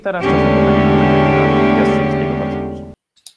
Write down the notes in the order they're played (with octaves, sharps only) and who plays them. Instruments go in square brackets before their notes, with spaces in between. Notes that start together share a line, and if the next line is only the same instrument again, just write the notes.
[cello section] E2 D3 G#3 A3 C#4 G4